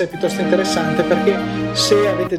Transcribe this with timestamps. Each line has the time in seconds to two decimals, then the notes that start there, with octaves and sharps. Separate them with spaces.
0.13 G3 A#3 D#4 A#4 G5
0.29 G5
0.43 D#5
0.59 G5
1.05 G5
1.35 A#2 G#3 D#4 F5
1.55 D#5
1.76 C#5
1.96 D#5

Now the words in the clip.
è piuttosto interessante perché se avete